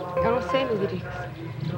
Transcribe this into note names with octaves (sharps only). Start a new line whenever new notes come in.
C5
C6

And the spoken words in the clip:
Eu não sei, Medericks.